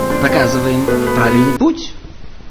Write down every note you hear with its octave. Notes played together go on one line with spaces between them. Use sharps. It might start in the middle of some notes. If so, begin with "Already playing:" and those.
Already playing: F2 D3 G#3 C4 C5
D4 D5
C4 C5
B2 A3 B3 B4
B3 B4
B3 B4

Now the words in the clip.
показываем правильный путь.